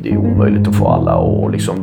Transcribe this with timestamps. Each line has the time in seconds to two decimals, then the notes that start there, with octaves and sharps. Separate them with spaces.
0.11 G2 G#3
0.24 A#3
0.37 G#2 G#3
0.50 G2
0.78 D#3
0.87 E2 B2 E3
1.27 G#2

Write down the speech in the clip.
det, är omöjligt att få alla att liksom